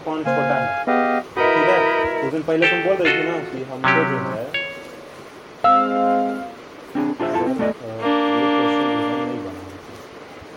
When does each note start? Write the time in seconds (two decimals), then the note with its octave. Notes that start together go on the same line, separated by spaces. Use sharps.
0.25 C#3 A#3 C5 F5 G#5
0.87 B3 G4 G#4 D#5 F5 F#5
1.37 E4 F#4 A#4 B4 D#5 B5 D#6 G6
2.62 G4 A4 G5 A5
3.05 F4 F#4 A4 D#5
3.84 C3 F#3 C#4 G4
4.54 C#5
5.64 G#3 C4 F5 E6
6.95 C4 D4 G#4
7.20 D4 F4 G#4 C5 E5
7.33 E4 F4 A4 A5
7.46 C4
7.59 A3 B3 A4 D5 D#5
8.00 A#3 D4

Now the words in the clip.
कौन छोटा है? ठीक है? कुछ दिन पहले तुम बोल रही थी ना कि हमको जो है सर ये क्वेश्चन जो है नहीं बना है